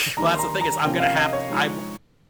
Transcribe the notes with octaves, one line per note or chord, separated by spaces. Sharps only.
D#3 G3 A#3 D#4 A#5
C6
A#5
A#5
C3 F3 A#3 C#4 G5
F5
D#5
C#5
F3 G#3 D#4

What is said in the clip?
well, that's the thing is, I'm gonna have to, I,